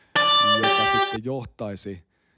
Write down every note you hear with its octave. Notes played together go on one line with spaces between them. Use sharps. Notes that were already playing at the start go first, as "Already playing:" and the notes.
D5
G4